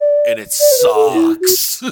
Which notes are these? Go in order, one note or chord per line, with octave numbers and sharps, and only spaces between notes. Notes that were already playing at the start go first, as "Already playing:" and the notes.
Already playing: D5
D5
C5
B4
A4
E4
F#4